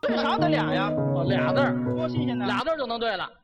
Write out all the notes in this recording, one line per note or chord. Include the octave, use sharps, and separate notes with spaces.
A#3 D#5
D#3 D#5
B3 C#5
D#5
C#3
C#5
B2 C#5
D#5
C#5
B2
B2 B4
B2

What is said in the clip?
最少得俩呀，哦，俩字儿，多新鲜呢！俩字儿就能对了。